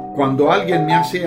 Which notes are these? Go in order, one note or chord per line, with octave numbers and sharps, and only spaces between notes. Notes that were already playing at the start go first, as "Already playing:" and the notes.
Already playing: F#5
G#4
B4 D5
G#4 F#5
A5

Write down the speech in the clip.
cuando alguien me hace